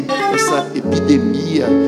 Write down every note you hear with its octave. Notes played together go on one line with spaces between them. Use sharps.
C4
G4
A4
F4